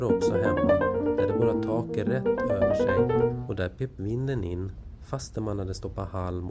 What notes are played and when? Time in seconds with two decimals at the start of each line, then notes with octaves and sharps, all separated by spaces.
0.09 F#2 A#4
0.21 A#4
0.27 F3
0.34 B4
0.45 D3 C5
0.57 C#5
0.63 F#2
0.69 D5
0.81 A#3 C5
0.94 A#4
1.00 D4
1.06 A#4
1.18 D4 B4
1.29 A4
1.35 A2
1.42 A#4
1.54 A2
1.71 E3
1.89 A#3
2.07 G3
2.24 B3 A#4
2.38 C5
2.43 B3
2.50 D5
2.61 C2 D5
2.70 D#5
2.79 B3 B4
2.88 C5
2.97 B2 A#4
3.09 A4
3.15 B2
3.20 A#4